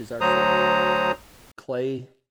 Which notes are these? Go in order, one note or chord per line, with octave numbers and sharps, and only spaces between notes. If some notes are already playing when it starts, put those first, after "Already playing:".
D2 F#3 C5 A#5 D#6